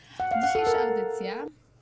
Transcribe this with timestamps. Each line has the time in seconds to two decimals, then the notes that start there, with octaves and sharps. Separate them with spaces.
0.20 F#5
0.31 F5
0.43 F#5
0.55 A4
0.67 A#4